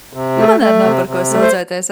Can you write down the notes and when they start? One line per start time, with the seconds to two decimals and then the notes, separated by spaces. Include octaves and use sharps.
0.13 C3
0.37 A3
0.60 A3
0.83 C3
1.07 C3
1.30 A3
1.41 C5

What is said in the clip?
Man arī nav par ko sūdzēties.